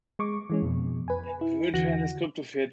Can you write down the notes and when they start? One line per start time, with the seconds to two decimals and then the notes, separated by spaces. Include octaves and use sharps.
0.19 G#3 C#6 D6
0.50 E3 G#3 C#4
0.62 F2 B2
1.08 B4 G#5
1.41 E4
1.74 E2 D3 E3 F#4 F#5 A#6